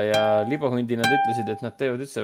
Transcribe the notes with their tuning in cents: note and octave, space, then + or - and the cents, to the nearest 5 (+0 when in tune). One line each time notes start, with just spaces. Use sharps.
G5 +30
G5 +15